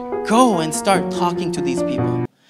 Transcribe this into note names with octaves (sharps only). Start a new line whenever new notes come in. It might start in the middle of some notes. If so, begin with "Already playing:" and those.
Already playing: B3
G#4
F4
A#3
A#3
F#3
F3
F3
F3
D4
B2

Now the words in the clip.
go and start talking to these people.